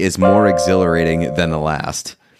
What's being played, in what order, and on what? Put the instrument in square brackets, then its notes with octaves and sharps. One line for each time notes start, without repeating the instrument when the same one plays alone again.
[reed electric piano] C5 D5 F5